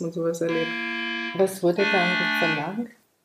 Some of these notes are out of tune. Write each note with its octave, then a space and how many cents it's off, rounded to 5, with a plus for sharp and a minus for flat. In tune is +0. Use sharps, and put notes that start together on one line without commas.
A#3 +0 E4 +35
A3 +0 D4 +0 G#5 +0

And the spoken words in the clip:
man sowas erlebt. Was wurde da eigentlich verlangt?